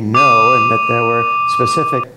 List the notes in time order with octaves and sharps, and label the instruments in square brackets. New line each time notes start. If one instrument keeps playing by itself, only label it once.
[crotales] D6 D#7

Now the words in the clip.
know and that there were specific